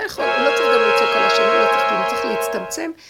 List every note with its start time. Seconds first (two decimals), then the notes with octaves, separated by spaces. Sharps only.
0.18 A#4 C5 C#5 E5 G#5 C6